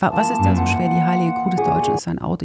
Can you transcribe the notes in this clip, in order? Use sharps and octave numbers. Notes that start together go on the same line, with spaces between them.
E3 F3 A#3 A5
C5 F#5
F#4 G#4 D5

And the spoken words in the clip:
Wa- Was ist da Mhm. so schwer? Die heilige Kuh des Deutschen ist sein Auto.